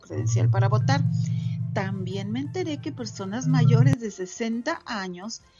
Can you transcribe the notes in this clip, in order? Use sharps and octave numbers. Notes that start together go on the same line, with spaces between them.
G#2
A#2
A#2
B2
C#3
E3
D#3
B2
C#3